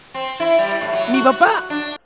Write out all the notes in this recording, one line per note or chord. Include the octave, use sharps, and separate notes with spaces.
C4
E4
G3
A2
F#3
F#4
D4